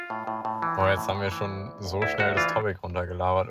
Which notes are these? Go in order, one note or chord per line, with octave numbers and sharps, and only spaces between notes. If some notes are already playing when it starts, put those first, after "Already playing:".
Already playing: F4
A2
A2
A2
E3
E3
A2
A2
E3
D2
E3
D2
D2 E4
D2 F#4
E3 F4